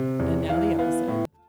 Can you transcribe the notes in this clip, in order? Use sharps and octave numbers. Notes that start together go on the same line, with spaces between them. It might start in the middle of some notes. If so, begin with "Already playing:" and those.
Already playing: C3
E2
E3 F5
B3 F5
A2